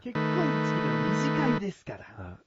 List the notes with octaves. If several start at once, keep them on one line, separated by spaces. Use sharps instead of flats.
D#3 A3 B4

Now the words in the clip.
結婚式の二次会ですからうん。